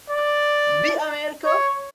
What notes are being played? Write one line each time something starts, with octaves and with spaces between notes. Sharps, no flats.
D5
C#5